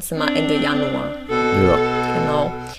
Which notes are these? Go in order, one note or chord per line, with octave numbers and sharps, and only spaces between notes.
C4 D4
B2 A4